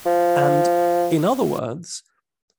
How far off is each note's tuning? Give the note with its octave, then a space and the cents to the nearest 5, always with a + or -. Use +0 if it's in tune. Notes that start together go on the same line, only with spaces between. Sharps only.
F3 -10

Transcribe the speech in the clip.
And in other words,